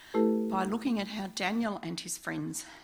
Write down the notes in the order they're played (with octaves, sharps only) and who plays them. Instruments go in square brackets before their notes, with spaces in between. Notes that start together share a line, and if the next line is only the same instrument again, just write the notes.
[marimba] A3 E4 G4 A4 B4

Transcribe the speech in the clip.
by looking at how Daniel and his friends